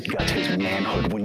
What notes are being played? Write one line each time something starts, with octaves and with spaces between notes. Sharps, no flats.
F#1 C2 E3 G#3 A3
D3 A#3 D4
A2
C2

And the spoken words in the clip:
guts, his manhood, when